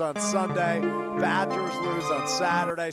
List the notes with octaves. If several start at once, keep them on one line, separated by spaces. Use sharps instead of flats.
G#3 D6
D3
F4
D3
C4 C6
C6
D3 D6
D#6
C4 D#6
F3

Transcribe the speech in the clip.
on Sunday. Badgers lose on Saturday.